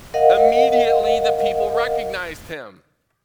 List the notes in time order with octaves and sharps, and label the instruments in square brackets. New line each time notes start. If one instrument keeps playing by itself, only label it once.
[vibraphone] A#4 D#5 F5 F#5